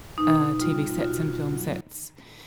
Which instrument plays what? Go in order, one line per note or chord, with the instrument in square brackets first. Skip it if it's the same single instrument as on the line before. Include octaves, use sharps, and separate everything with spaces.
[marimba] B2 D#4
G3 F4
F4
B2 F#4
F#3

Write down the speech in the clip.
uh, TV sets and film sets,